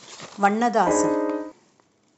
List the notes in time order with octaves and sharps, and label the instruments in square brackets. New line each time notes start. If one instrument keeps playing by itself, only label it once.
[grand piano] D4 D#4 G#4 C5 D#5 B5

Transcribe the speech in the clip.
வண்ணதாசன்.